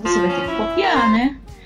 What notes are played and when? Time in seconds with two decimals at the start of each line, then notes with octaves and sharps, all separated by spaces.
0.05 F3
0.29 C#4
0.48 E4
0.83 A#4
0.96 C5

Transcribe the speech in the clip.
Você vai ter que copiar, né?